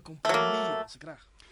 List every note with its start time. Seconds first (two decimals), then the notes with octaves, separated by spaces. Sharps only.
0.25 A3
0.29 F#3
0.34 A#3